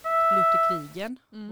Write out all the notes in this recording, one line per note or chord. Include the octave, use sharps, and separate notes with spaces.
E5